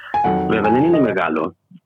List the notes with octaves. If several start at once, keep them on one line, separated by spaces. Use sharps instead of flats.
G#5
F2 D#3 F#3 F#5
G#5
D#5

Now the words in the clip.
Βέβαια δεν είναι μεγάλο.